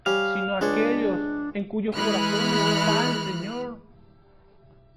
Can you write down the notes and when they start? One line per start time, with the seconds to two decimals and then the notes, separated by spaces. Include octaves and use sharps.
0.06 G3 C#4 F5
0.61 C#2 G#3 D4 C#5
1.95 E3 G#3 B5 F6 F#6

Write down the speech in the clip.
Sino aquellos en cuyos corazones está el Señor.